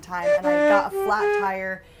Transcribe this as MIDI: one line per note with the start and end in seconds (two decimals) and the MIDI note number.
0.23 0.36 74
0.44 0.77 62
0.91 1.09 67
1.18 1.38 68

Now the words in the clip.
time and I got a flat tire